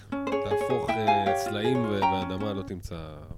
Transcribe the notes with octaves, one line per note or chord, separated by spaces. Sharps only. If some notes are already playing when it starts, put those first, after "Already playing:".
C#4
C5
G#4 C#5
G#4
C#5
G#4
E4 E5 G5
G4 F5 G#5
G4 C#5 F5
F4
G#4
C#5
F4
C#4 G5 A#5
C#4
C#4